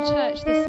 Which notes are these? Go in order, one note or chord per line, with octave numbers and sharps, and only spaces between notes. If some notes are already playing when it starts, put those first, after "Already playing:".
Already playing: D4
D#4